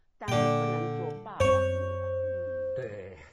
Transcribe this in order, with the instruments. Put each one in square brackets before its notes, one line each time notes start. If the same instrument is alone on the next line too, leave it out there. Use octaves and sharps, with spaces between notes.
[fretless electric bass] A#2 [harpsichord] D3 G5
[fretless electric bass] F#2 C4 [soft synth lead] C5 [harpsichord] C#5